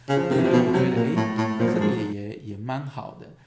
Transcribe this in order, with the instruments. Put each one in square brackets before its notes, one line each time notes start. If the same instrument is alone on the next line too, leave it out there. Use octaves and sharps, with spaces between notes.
[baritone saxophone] C#3
[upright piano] F3
[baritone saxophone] C3 [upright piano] D#3
[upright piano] E3
F3
[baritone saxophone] B2
[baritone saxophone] C3 [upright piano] F#3
[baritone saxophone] A#2
A2
A2
[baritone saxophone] A#2 [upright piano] F3
[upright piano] F#3
F3
[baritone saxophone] G#2